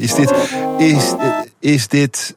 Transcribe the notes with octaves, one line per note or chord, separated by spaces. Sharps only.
C#3 E3 G#3 A#3
F2 B2 C#4 D4 C5 C#5
D#3 C4
F3 F#3 G#3 A#3 C4
D#4 E5 A5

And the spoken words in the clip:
Is dit. Is, is dit.